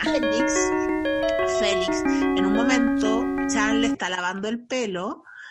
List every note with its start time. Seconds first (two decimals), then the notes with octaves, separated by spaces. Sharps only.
0.06 D#4
0.23 C#5
0.40 D#4
0.56 F#4
0.72 D#4
0.89 D#4
1.05 C#5
1.23 E5
1.39 F#4
1.55 E5
1.72 F#4
1.88 D#4
2.05 C#4
2.22 F#4
2.39 C#4
2.55 C#5
2.71 C#4
2.88 C#4
3.05 F#4
3.21 C#4
3.38 C#4
3.54 C#4
3.71 C#4